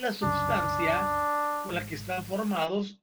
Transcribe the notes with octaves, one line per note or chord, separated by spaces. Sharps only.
C2 F#2 C#3 D4
G#1 G#2